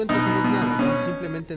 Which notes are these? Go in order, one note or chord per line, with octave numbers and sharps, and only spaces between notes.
B2 D#4
B2
B2
B2
B2 C#4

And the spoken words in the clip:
entras y no es nada, ¿no? Simplemente